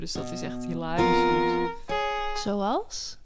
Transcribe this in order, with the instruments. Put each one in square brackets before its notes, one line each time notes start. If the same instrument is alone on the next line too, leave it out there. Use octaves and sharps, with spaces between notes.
[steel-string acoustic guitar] B2
[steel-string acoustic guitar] F2 B3 F4 [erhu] A#4
[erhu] G#4 [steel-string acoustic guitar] C#5